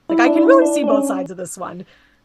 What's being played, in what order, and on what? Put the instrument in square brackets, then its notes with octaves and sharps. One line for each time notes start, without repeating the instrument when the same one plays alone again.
[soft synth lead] E4
D4
E4
D4
D4
C#4